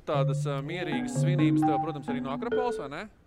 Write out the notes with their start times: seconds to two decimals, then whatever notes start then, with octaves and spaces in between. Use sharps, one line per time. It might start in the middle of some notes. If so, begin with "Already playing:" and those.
0.14 D3
0.92 B3
1.15 D3
1.39 D#4
1.62 G5
2.08 B3
2.52 A4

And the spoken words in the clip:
tādas uh, mierīgas U. svinības tev, protams, arī no Akropols, vai ne?